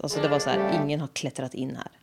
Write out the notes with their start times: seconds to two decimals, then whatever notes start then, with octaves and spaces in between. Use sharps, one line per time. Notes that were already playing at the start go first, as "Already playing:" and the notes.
0.10 F2 A#3 D4 G#4
0.51 C#3 G3 A3 G4